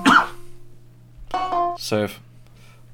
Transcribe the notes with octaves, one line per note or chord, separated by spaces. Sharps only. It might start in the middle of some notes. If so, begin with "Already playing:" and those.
Already playing: F4
F#4
F4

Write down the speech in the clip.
Safe.